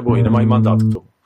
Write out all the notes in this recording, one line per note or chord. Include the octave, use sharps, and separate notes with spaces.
A#2
A2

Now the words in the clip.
bohy, nemají mandát k tomu.